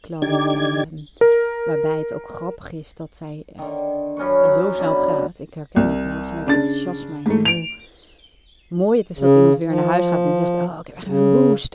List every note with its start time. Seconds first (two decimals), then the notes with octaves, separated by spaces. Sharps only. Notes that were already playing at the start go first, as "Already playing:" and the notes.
0.22 D3 D#4 G4 D5 G#6
1.21 A#4
3.59 D3 D#3
4.17 F#2 C#4 B4 C#6
4.45 F#3
4.78 B2 D3 B5
5.76 C2
6.46 C#3 D4 A6
7.26 G#2 A3
7.45 D7 F7
9.19 C#3
9.68 F3
11.06 C#3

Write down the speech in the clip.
klant. Uh, waarbij het ook grappig is dat zij uh, zo snel praat. Ik herken dat wel vanuit enthousiasme. En hoe mooi het is dat iemand weer naar huis gaat en zegt: Oh, ik heb echt een boost.